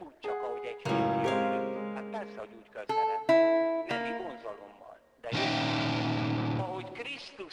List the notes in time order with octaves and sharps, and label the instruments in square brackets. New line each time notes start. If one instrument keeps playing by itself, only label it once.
[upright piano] G#4 F#5
[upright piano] C#2 F#2 A2 [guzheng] A#3 C#4
[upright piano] G#3 C4 G4 [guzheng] A#4 C#5 F5
[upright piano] G#3
[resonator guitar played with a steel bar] A4
E4
A#3
[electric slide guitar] A#2 D#3 C#4 E4 D#5 G5